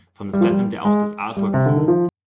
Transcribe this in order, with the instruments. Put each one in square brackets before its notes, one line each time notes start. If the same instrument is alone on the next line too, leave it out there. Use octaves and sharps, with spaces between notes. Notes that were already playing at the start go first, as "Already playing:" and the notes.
[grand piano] G3
F3
G3
G#3
G3
C3
D3
D#3
F3